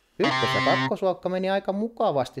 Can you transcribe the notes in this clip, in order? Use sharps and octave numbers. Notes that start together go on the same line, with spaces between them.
C#3
C3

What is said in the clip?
Ykkös- ja kakkosluokka meni aika mukavasti.